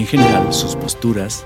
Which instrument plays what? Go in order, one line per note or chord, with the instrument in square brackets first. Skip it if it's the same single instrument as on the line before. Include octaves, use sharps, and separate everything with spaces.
[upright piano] E2 C#3 E3 A#3 C#4 [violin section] G4 G5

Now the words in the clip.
en general sus posturas